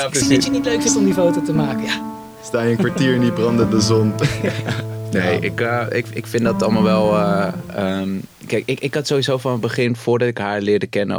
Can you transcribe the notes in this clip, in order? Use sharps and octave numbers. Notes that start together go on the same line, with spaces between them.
B2 C#4
C#4
D4
C#4
D4
A3
F3
F3
G3
A2 A3
G3
F#3
F3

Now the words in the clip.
Ja, ik zie dat je niet leuk vindt om die foto te maken. Ja, Sta je een kwartier in die brandende zon? Nee, Ja, ik, eh, ik, ik vind dat allemaal wel. eh, ehm, kijk, ik, ik had sowieso van het begin, voordat ik haar leerde kennen,